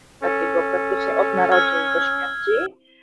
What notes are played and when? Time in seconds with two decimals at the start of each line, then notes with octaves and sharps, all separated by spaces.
0.23 C#4 A4
1.52 E6 F6 G#6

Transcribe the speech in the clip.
takiego praktycznie od narodzin do śmierci,